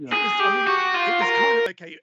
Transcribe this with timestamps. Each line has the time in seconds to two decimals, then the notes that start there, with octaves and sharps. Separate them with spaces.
0.12 G#4
0.40 G4
0.67 F#4
0.94 F4
1.21 A#4